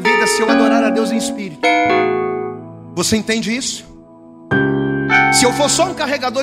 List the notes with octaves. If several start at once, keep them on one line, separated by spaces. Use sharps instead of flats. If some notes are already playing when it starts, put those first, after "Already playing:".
G#4 A4 A#5 A6 C#7 D7
A#3 C#4 C#5 G5
D#4 B4 F5 C#7 D7
F#4 G#4 F#5
C#2 G4 G6
A4 F#5 G5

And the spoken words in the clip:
vida se eu adorar a Deus em espírito. Você entende isso? Se eu for só um carregador